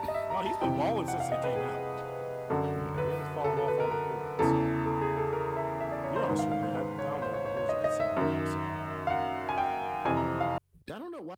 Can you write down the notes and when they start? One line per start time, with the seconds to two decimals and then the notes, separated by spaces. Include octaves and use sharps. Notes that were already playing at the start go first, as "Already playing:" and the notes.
Already playing: G2 A5 A#5
0.08 D#5
0.14 E5
0.30 A#5
0.45 A5
0.61 F2 C3 E3 G5
1.08 F#5
1.20 F5
1.32 D#5
1.44 B4
1.56 G#4
2.50 F#2 D3 A4
2.98 B4
3.44 A4
3.57 A4
3.68 B4
3.80 A#4
3.91 A#4
4.39 E2 C#3 E3 A4
4.86 A4
5.01 G#4
5.17 A4
5.33 A#4
5.57 E5
5.81 E5
5.92 D5
6.03 C#5
6.16 C5
6.27 G#2 D#3 B4
6.39 F5
6.51 F5
6.63 C5
6.75 B4
6.99 C#5
7.22 C5
7.34 C#5
7.45 C#5
7.57 C#5
7.69 D#5
7.84 D#5
8.00 E5
8.17 F#2 D#3
9.07 F5
9.10 F#5
9.49 G#5
9.58 G5
10.05 F2 C3 E3 G#5
10.17 A#5
10.40 F5